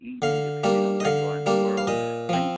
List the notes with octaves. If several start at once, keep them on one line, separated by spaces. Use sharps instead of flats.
D3 F5
G3 A#3 D4
D#5
D3 F5
G3 A#3 D4
F5
A#2 D#5
F3 C4